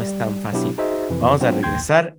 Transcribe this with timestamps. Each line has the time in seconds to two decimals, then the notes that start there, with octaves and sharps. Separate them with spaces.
0.01 G3
0.52 B2 F#3 B3 D4 E4 G4
0.78 D#4 F#4 G#4 C5 D#5 E5
1.10 F2 C3 E3
1.40 F#3 B3 C4 D4 F4
1.63 A#1 D#2 G5 C6 G6 G#6